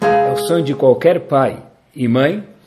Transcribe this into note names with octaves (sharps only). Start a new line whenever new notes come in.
G#3 G#4 F5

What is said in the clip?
é o sonho de qualquer pai e mãe,